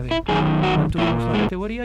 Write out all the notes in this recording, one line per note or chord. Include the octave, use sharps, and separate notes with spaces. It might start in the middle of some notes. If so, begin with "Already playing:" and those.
E4
F#2 D#3 G#4
F#4
A#2 E4
G#3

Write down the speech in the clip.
B. Mantuvimos la categoría